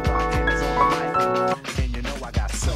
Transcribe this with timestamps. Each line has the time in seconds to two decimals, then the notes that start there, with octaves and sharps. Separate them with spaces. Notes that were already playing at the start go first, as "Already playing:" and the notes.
Already playing: E3 B3 D4 F#4 A4
0.15 C#6
0.47 G#6
0.76 B5
0.81 C#6
1.14 B2 F#3 C#4 F#4 A4 E6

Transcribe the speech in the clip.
Rock him is on the mic, and you know I got soul.